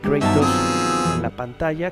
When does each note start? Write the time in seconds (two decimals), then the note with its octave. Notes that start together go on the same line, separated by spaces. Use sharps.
0.03 D#3 G#3 G4
0.21 G2 B2 D#3 F#3 D#4 E5 A5
0.42 F3 C4 G#4 E6
1.05 F2 E3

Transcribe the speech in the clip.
Kratos en la pantalla